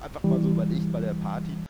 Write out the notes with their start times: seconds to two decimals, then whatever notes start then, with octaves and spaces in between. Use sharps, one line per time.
0.24 E3 G3